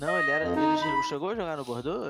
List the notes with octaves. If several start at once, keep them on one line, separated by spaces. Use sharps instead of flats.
D#5
F2
D#4
B5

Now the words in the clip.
Não, ele era. Ele chegou a jogar no Bordeaux?